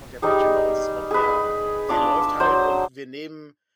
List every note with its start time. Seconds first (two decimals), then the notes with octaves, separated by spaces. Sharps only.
0.22 G3 D#4 G#4
1.11 G#4 B4
1.89 D4 F4 G#4 D5
2.21 E6
2.40 F#3 C5